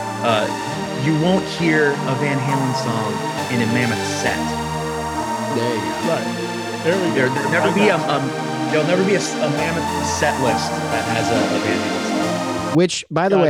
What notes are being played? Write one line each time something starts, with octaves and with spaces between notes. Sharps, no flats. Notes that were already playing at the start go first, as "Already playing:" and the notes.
Already playing: A2 G3 D4 A5
A#5
D#2 D#3 G3
D3 G3 A#3
C3 D#3 A3 A#5
G2 D3 G3 A5
G5
D#2 D#3 A#3 A#5
A#2 A3 D#4
A2 F3 A#3 A5
A2 F3 A3 D#4 A#5
A5
C3 D#3 A#3 D#4 G5
C3 D#3 A#3 D4
F2 D3 A3 D4 A5
A#5
A5
F2 D#3 A#3 D4 G5
F5
G2 F3 A3 C4 D#4
A2 F3 C4 D#4 D#5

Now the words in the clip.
uh, you won't hear a Van Halen song in a Mammoth set. There you go. Right there we go. There, there'll never be a, a, there'll never be a, a, Mammoth set list that has a, a, Van Halen song on it. Which, by the gotcha.